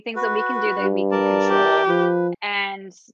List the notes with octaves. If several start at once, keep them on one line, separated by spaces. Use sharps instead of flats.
F#4 B4
G2
A#4 D5 A5
G4
F3 B4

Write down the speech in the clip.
things that we can do that we can control. And,